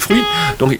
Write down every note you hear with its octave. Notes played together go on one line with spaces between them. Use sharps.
G#4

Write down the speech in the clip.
fruits. Donc